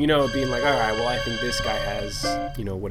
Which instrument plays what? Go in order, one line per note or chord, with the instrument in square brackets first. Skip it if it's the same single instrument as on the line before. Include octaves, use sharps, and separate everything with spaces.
[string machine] C#5 G6
[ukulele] A4
D5
D4 C5 F5